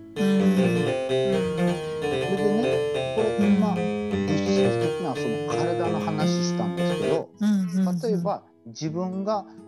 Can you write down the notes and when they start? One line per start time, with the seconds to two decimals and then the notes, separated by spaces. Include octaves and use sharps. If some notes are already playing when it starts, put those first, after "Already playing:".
0.17 D3
0.40 G2
0.57 C3
0.63 A#2
0.75 D3
0.86 C3
1.09 C3
1.33 D#3
1.58 F3
1.68 D#3
2.02 D3
2.11 C3
2.21 D3
2.37 D3
2.63 C3
2.72 D3
2.95 C3
3.18 A#2
3.41 G#2
3.76 G#2
4.11 G2
4.28 G2
4.46 G2
4.56 C3
4.64 A#2
4.81 D#3
5.16 D3
5.50 A#2
5.85 G#2
6.20 F3
6.78 F3
6.90 D#3
7.02 C3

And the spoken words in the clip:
うん。うん。これでねこれうん今、物質的なその体の話したんですけどうん例え、ば自分が